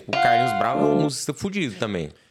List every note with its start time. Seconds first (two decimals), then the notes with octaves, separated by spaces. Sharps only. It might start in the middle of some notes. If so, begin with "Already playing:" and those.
0.13 F4 F5 F#5
0.74 D2 D4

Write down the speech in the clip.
Tipo, o Carlinhos Brown é um musicista fudido também.